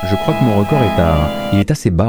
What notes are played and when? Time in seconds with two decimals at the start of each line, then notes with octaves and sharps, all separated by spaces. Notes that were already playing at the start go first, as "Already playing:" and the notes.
Already playing: E5 G#5
0.19 A2 E3 G#3
0.62 F2 E3 G#3 E5 G#5
1.05 D2 C3 E3 G#3 D5 F5